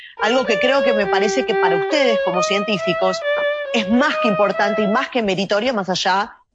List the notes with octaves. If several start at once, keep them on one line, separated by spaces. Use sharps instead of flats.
A#4
D5
C#5
G4
G4
C#5
D#5
E5
D5
C#5
D#5
E5